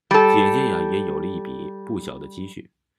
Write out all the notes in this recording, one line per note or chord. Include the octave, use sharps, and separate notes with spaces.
G3 A4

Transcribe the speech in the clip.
姐姐呀也有了一笔不小的积蓄。